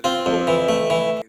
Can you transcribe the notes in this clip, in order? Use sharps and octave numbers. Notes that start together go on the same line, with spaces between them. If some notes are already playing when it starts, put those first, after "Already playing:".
C4 F4
F2
E3
A3
E3